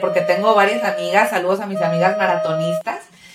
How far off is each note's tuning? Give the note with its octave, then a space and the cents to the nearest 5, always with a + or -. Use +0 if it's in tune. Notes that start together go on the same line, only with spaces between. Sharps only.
D#5 -25
D#5 +20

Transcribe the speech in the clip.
porque tengo varias amigas, saludos a mis amigas maratonistas.